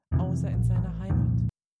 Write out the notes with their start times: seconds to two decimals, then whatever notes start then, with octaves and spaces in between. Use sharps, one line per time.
0.12 F2 C3 E3
0.52 A#1
0.75 A1
1.10 C2 F2 A#2 D#3